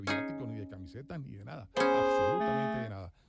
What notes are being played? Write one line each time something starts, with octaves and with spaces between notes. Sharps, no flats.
C#4 D#4 G#4
B3 C#4 G#4 C5
A3